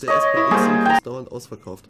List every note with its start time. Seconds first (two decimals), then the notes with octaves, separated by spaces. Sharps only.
0.08 C#5 D#5
0.37 E4
0.51 G3 A#3 G#4 C5
0.85 G5 A#5